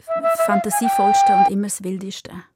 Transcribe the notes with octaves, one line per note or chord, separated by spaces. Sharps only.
E5
E5
E5
F5
G#5
G5